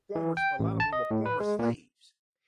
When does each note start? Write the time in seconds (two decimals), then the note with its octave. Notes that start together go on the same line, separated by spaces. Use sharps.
0.15 E3
0.37 G5
0.59 A1
0.80 A5
0.93 D#5
1.11 A2
1.26 B4
1.40 G#3
1.59 A#2